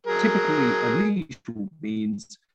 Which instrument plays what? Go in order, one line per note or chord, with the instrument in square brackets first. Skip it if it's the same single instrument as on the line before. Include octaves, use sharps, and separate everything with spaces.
[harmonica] F#3 G#4 A#4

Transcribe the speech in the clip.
typically a lishu means